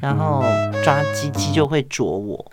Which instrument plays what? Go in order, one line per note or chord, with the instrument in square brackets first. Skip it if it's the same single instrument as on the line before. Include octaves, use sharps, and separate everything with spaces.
[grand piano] G#2
[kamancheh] E5
C#5
[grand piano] G2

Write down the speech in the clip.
然后。抓鸡鸡就会啄我。